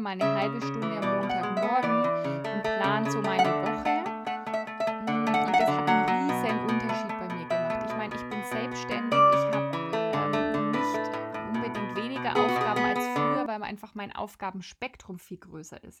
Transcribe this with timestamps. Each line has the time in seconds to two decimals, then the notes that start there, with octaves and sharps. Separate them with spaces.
0.21 C#3 E5
0.42 C#3
0.62 C#3
0.82 E3
1.02 B2 D5
1.23 B2
1.29 F#5
1.43 G#3
1.57 E5
1.62 B3
1.83 E3 D5
2.04 E3
2.24 C#3
2.44 A3
2.64 A3
2.84 C#3
3.05 C#3
3.24 A3
3.39 F#5
3.44 D3 E5
3.66 A3
3.85 A3 F#5
4.06 A3
4.26 A3 F#5
4.46 A3
4.53 E5
4.67 A3
4.80 E5
4.87 A3
5.07 D3 F#5
5.27 A3
5.34 F#5
5.48 F#3
5.54 F#5
5.60 E5
5.67 D3
5.87 F#3 F#5
6.08 F#3
6.29 B2
6.49 B2
6.69 B2
6.89 A3
7.09 A3
7.30 B2
7.50 B2 E5
7.70 A3
7.90 B2
8.11 B2
8.31 B3
8.51 B2
8.71 B3
8.91 G#3
9.11 C#3 D5
9.32 C#3
9.53 C#3
9.73 E3
9.93 A3
10.13 D3
10.33 A3
10.54 D3
10.73 A2 B4
10.94 A3
11.13 A2
11.34 A2
11.54 B2
11.75 B2
11.96 B2
12.16 B2
12.35 B3 G#4
12.49 F#4
12.56 B2 G#4
12.76 B3
12.96 B3
13.16 D3